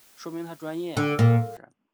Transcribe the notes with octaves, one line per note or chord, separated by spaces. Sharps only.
D3
A#2